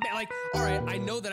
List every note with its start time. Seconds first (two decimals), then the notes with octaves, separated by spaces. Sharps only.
0.02 A#5
0.30 B4
0.54 D#2 G4 F#5
0.80 A#2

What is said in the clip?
like all right, I know that